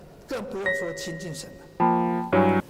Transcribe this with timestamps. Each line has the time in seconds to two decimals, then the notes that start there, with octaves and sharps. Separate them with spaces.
0.66 C#5 A#6 B6
1.80 F3 A#3 G5 A5 B5
2.33 G2 F#3 E4 C#5 G#5